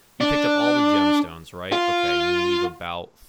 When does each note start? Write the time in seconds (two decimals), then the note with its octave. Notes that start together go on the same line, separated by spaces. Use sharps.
0.21 D4
1.72 F4